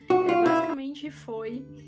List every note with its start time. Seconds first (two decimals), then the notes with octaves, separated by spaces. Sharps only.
0.10 F#4
0.29 F4
0.46 E4